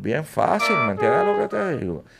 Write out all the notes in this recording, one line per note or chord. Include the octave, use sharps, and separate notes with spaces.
A3 A#3 F4 D5 E5 D6
G#4
D#5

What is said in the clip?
bien fácil, ¿me entiendes lo que te digo?